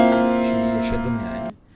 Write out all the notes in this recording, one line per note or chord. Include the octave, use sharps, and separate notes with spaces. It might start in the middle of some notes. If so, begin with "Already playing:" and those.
Already playing: A#3 C4 E4 F4
A#3